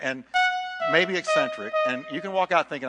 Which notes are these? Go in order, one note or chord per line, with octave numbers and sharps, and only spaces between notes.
F#5
E5
D#5
D#5